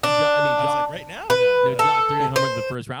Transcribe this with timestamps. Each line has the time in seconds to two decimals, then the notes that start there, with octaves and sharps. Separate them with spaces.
0.03 D4
1.30 B4
1.79 A4
2.36 C5